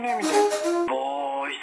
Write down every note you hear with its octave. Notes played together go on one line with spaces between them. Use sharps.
F#5
D#4
G#4
D#5
F4